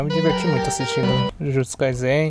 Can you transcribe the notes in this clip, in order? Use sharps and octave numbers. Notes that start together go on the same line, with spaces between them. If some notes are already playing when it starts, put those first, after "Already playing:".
Already playing: F#3
B4
G4
A#4
A#4
G4
A#4
G3 B4